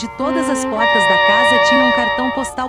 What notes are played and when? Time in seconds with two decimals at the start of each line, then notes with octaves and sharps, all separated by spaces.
0.22 C4
0.79 D5 A#5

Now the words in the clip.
de todas as portas da casa tinha um cartão postal